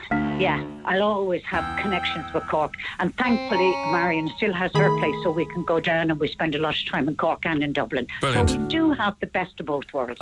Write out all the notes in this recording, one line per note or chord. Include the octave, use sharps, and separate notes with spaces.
D2 A3 D4
E2 G5 E6
C4
C#4 A#5
D#3 A3 G#4 B5
D2 A2 D4 F#4 F6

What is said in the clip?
yeah, I'll always have connections with Cork. And thankfully, Marion still has her place, so we can go down and we spend a lot of time in Cork and in Dublin. Brilliant. So we do have the best of both worlds.